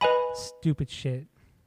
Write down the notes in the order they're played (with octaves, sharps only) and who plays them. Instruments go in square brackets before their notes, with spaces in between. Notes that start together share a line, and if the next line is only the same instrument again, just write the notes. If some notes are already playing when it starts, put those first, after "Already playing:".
[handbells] B4 D#5 G#5 B5